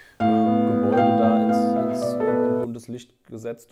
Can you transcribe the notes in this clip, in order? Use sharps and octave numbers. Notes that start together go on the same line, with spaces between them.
A2 F5
B3
B3
G5
A2 F5
A2 G5
B3 F5
B2 E5
B2 D5
A4
B2 B4